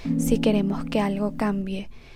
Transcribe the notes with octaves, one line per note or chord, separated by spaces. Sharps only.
E3 A#3 B3 C#4